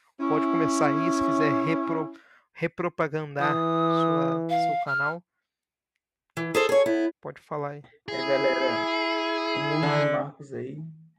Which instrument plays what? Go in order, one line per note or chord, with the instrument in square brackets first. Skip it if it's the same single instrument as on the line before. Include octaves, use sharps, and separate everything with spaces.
[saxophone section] C#4 E4
[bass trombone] E3 [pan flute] D#6
[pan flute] F5
F6
[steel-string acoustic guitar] E3
G#4 A4 C5
G#4 C#5
B3 E4
[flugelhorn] E4 [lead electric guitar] G#4
[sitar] D3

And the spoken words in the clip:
pode começar aí se quiser repro, repropagandar sua, seu canal. Pode falar aí. É, galera, o mundo de Marcos aí.